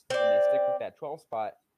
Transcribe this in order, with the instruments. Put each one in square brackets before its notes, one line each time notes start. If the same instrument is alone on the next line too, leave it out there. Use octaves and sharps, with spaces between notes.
[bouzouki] C4 D5